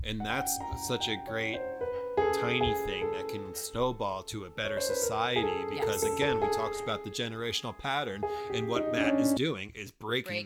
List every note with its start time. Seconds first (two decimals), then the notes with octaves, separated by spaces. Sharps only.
0.20 F#5
0.30 G5
0.39 F#5
0.60 A#5
1.00 G5
1.27 C#5
1.54 C5
1.81 B4
2.17 G#4
2.22 A4
2.61 G#4
3.01 A4
4.64 C#5
4.77 C5
4.90 B4
5.02 A#4
5.36 G#4
5.42 A4
5.82 A4
6.02 A4
6.22 A4
6.42 G#4
8.23 G#4
8.50 G4
8.76 D#4
8.97 D4
9.03 C#4